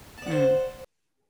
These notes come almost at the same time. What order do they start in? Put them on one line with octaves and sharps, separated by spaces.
A5 D5 F#5 C5